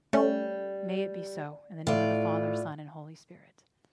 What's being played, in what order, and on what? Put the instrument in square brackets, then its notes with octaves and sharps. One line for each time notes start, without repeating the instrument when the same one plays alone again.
[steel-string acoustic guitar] G3 [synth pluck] A3 C#4
[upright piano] A2 [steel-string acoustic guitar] F4 D5